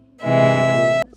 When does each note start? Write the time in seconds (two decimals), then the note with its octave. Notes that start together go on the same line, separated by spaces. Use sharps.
0.25 C3 E3 G#3 E5